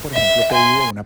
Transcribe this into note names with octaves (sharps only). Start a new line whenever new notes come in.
E5
G#5 C6